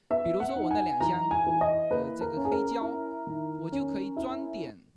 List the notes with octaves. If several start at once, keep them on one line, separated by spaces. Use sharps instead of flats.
B3 E5
F#5
D#4
G#5
E3 A#5
G#5
E3
D#5
A#3 B4
A#4
C#4
G#4
A#4
E4
D#3
C#4
E4